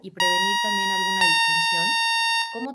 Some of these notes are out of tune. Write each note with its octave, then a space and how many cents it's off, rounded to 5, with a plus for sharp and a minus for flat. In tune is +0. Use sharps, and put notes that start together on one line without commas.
A#5 +30
A#5 -25